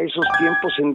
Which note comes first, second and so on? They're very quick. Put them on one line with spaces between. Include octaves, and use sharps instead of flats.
G6 G5 D6 G#6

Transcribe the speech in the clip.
esos tiempos en